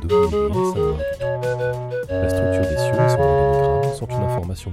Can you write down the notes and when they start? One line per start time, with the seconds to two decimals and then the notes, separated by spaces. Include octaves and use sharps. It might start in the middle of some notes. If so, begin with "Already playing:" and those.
0.09 F#3 G#4
0.31 G#3 G#4
0.49 G#3
0.54 F#3 F#4
0.75 D#3 G#4
0.98 C#5
1.19 B2 C#5
1.41 B4
1.58 B4
1.91 B4
2.08 F#2 C#5
2.74 B2
2.96 B2
3.18 C#3
4.06 B2